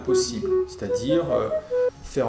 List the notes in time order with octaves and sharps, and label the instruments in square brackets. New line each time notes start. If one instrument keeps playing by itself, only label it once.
[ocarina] F#4
G4
F#4
B4
C5
D#5
D#5
B4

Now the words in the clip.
possible, c'est-à-dire faire